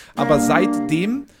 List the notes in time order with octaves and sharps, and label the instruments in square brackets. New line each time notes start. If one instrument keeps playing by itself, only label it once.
[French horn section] G3 D4 [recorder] A#3